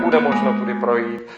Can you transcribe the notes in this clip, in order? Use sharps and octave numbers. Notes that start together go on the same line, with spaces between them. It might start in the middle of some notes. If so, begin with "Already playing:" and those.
Already playing: A#3 B3
B3
G#3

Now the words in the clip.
bude možno tudy projít,